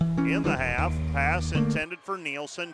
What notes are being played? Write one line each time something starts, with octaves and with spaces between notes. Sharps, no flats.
E3
E3 C#4
D3 E3 F3 G3
E1
D#2
D3 A3 A#3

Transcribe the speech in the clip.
in the half. Pass intended for Nielsen.